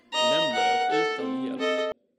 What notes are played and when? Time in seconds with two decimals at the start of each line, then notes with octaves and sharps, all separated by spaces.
0.13 D#5 A#5
0.52 A#4 F#5
0.90 A4
1.21 C4
1.58 A4 D#5